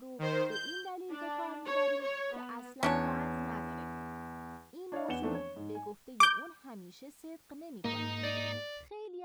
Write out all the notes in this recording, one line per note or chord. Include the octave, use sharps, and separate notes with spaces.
D#3 C5
G6
D4
C#5
C#5
B3
E2 C#4 D4 C#5
D4 C#5 D#5 F5
E2 B3 F#5 C#7 E7 G7
E3 F3 A3 B3 C4 D4
C#5
G#2
G#5
D6 G6
G#2 A#3 D#5 A#5
D5